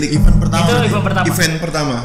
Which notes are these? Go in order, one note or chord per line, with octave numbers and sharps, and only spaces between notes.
A2 D#3 G3 G#3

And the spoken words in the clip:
League. Event pertama. Itu event pertama. event pertama.